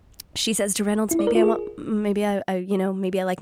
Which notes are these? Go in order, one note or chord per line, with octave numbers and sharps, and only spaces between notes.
E4
D5
A#4
F4
G#4